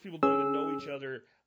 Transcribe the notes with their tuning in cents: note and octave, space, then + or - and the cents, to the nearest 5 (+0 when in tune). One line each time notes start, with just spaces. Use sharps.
C#4 -5 G#4 +0 E6 -10